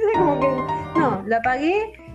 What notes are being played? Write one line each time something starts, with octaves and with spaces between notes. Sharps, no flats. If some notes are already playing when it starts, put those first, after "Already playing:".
D#3 G3 D4 A#5
C6
C6
A#5
C3 D#3 G#3 D#4 C6